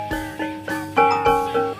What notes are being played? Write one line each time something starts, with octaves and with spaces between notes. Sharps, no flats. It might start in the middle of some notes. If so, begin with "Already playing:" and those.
Already playing: D#5 G#5
D#4 C#5
D#4 C#5
D#4 C#5
C#4 A#4 C#5 G#5 C#6
A#5 D#6
C#4 A#4 C#5 G#5 C#6
C#4 A#4 C#5